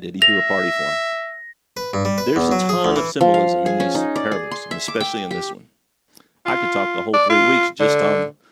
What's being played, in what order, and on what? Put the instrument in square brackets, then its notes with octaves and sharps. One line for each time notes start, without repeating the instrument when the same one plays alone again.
[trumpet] E5 [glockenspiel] A#6 [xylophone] F7
[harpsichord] B4
G2
G3
B4
E2
F#3
G#4
D2
E3
[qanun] F3
F5
G#4
C#4
D#4
D5
G#4
C6
E5
D6
G5
G4
[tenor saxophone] F4
D5
F4
D3